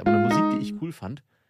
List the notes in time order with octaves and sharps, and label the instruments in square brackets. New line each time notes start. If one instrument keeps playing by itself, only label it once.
[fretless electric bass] G#3 [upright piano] F4
[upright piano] D#4